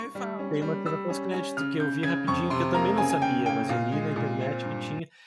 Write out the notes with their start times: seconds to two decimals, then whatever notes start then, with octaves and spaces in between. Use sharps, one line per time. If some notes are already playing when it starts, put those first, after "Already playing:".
Already playing: C#6
0.15 G3
0.39 C#4
0.62 G3
0.85 G3 E6
1.10 C#4
1.33 C#4
1.57 C#3 F6
1.80 C#3 G6
2.03 C#3 G#6
2.27 F2 C#6
2.50 C3 C6
2.74 A#3 A#5
2.97 C#3 G#5
3.10 G#5
3.21 C#3 G5
3.46 C#3 G5
3.69 A#2 F5
3.92 G#3
4.16 A#2
4.40 C4
4.62 G2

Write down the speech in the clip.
Me fala. Tem uma cena pós-crédito que eu vi rapidinho, que eu também não sabia, tá mas vendo? eu li na internet que tinha.